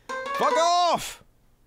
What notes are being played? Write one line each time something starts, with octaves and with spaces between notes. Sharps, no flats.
C5
C#5
D5
C5
B4